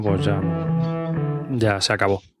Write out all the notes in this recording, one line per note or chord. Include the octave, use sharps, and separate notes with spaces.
E3
D3
E3
E3
D3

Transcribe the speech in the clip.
pues ya no. Ya se acabó.